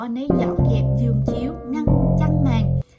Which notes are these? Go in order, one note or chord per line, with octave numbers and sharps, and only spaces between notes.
F3
C2
A#3
F1